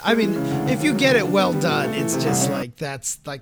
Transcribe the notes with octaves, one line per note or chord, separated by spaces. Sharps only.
G#3
E3
C#3
D2
D#2
F#3
C#3
D#2
D4
B3
G3
A#2
A3
E3
C3
C2
C#4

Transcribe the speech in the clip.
I mean, if you get it well done, it's just like that's like.